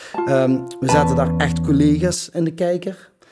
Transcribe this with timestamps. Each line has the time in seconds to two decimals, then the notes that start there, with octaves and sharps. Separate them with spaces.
0.14 F4 A5
0.89 E2 C#4 B4 A5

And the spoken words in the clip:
Ehm, we zetten daar echt collega's in de kijker.